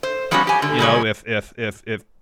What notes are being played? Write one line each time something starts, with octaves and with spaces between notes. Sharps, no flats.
C5
F3 G3 B3 C#4 F4 F#4
G4 G#5
D3
C#3 G3 G#3 C#5